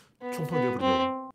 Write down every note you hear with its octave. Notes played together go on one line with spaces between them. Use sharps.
B3
B3
C4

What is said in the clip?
총통이 되어버리냐고.